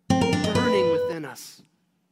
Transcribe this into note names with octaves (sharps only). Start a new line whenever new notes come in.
C4
A#4
D4
D#5
B4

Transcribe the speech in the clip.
burning within us